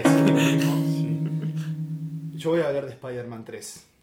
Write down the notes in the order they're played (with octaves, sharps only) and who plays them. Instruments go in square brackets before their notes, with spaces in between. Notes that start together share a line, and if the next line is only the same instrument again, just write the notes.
[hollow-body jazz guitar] D#3 E3 C#4 D#4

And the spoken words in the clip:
decir lo mismo. Sí. Yo voy a hablar de Spider-Man 3,